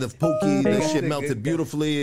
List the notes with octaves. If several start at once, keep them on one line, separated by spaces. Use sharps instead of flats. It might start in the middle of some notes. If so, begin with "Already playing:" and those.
D#5
G3
G#3
D#4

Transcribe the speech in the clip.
The Pookie, that shit melted beautifully.